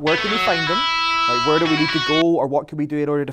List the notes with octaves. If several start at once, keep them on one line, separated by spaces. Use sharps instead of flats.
B3
A3
F#3
F#4
E4
F#4
E4
F#4